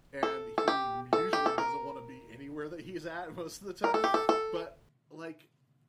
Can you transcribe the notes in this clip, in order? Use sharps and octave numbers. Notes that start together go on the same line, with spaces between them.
A4
A4
G4
A4
G4
A4
A#4
A#4
A4
G4
A4
A4